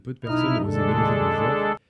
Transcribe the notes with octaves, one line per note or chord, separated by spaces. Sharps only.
B1 D#4 E4 F6
D#2 C3 G#3 D4 A4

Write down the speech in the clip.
peu de personnes osaient mélanger les genres.